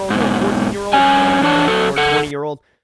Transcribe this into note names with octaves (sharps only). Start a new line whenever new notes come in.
G#2 B2
G2 C#4 G#5
F2 E3 D4 C#5 A5
F#3 A4
A4 F#5